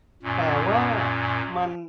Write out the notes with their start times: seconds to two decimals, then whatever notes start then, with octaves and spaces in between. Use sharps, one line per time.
0.23 F#2 A#2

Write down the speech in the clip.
แต่ว่ามัน